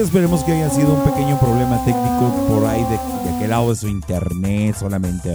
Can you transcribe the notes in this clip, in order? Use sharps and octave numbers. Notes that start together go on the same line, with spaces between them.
C4
C#4
C4
B3
C#4
C4
B3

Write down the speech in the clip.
Esperemos que haya sido un pequeño problema técnico por ahí de, aquel lado de su internet solamente.